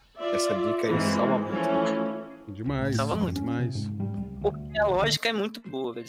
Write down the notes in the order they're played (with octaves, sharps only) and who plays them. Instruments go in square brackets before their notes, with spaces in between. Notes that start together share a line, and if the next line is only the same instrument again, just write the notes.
[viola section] F4 D5 E5
E3 G#3 A#3 C4
E3 F3 A3 C#4
[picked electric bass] C#2
A2
F2
C#4
C3
G#2
G3
C2
D2
D2
A#1
D3